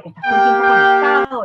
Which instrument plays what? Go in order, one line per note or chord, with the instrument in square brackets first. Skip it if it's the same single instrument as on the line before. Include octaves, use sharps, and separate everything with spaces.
[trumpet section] A#3 G4 G5
G5